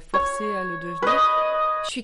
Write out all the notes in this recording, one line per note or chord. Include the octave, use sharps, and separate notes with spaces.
C#5
B4 D#5